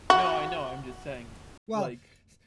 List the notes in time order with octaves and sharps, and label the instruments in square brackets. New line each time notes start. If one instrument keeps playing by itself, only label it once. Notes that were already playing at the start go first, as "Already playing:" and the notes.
[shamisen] F#4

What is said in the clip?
No, I know. I'm just saying. Well, like,